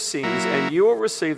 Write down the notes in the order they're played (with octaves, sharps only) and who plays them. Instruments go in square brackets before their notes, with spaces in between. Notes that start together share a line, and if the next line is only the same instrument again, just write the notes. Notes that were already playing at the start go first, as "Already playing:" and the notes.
[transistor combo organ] F#3 A#3 E4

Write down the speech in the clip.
sins, and you will receive